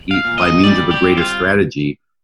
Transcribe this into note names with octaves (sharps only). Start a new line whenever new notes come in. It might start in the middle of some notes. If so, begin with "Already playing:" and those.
F5
A#2
D#5
G3 D5
G4
C4
F4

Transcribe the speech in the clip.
He, by means of a greater strategy,